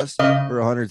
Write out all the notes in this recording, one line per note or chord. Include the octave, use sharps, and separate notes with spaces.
C#3 D#5